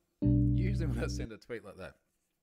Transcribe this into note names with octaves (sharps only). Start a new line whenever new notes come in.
B1 B2 G3 D4